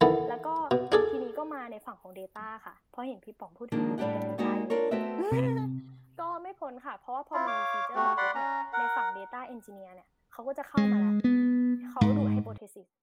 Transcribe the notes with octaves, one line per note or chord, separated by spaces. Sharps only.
D#3 E3 B3 A4
B2
D4 G#4 A4
D#3 F3 G#3 A#3 D4
A2 G3 D4 G4 F#5
G#3 A#3 D#4 F#4 G4 D5
D4 F4 A#4 C#5
A3 B3 C4 F#4 E5
C3
E4 F4
C#5 F5 D6
A3 F#4 G4
D5 F#5 B5 C6
C#4 A#5
A#4 F#5
G#3
B3
G#2